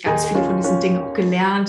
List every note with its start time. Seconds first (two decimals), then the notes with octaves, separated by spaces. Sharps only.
0.06 D#2 D#3 D#4 G#4
0.24 G#4
0.35 C#4 F4
0.64 C#4 F4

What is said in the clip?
ganz viele von diesen Dingen auch gelernt.